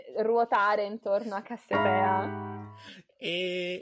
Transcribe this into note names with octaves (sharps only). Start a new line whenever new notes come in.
G#2 E5 F5 A#5 B5 C#6
G4 F#5